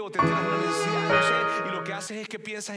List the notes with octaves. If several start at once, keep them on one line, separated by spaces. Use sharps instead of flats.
E3 D4 G#4 C#6
A#4 C#5 D#5 F#6